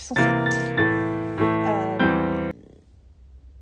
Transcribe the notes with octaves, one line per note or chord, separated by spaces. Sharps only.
C3 E3 A#3 A6
A6
A2 E3 A3 A6
A2 E3 A3
E2 E3 G3 C4 G6